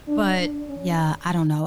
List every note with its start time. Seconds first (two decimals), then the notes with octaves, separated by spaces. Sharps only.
0.08 D4
0.39 D4
0.69 C#4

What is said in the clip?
But yeah, I don't know.